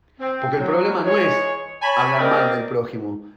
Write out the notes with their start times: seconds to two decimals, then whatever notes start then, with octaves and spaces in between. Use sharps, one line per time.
0.20 C4
0.59 F#3
1.05 E3 G#3 G#4 C#5
1.82 C#5 G#5 A5 B5
2.19 A#3 C4 G4 A#4 D5 D#5